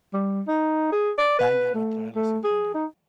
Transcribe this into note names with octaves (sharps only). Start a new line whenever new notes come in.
G3
D#4
G#4
D5
B4
A3
A3
G#4
D#4